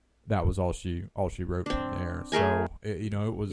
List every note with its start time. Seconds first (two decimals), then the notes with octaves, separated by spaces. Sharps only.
1.66 C4 D4
2.32 A3 G#4 A#4 G#5